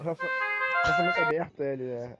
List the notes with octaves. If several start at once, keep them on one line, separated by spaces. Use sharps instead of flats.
C5
G#4
C5
F5
F5
A#4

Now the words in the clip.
relacion- Relacionamento aberto, ele é.